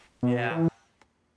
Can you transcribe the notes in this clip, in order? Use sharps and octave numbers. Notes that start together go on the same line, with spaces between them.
B2
E3